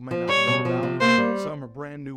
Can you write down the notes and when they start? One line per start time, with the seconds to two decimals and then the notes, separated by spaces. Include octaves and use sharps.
0.11 F3
0.28 G3 C#5
0.47 B2
0.65 F3
0.83 C3
1.01 A#3 C5
1.18 G3